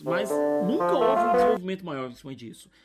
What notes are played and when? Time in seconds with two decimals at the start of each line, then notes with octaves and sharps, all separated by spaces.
0.06 C3
0.29 D3
0.80 F3
1.01 A3
1.16 F4
1.34 B3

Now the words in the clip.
Mas nunca houve um desenvolvimento maior em cima disso.